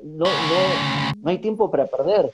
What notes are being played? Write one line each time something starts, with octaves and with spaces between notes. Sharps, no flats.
D2 C#3